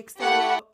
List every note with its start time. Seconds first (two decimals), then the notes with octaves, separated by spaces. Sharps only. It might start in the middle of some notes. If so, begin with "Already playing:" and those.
0.19 A3 E4 G4 F#5